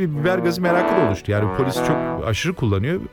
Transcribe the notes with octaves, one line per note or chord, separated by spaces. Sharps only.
A#2
G#1 E2 A3 D4 E4
F#2
B2 E3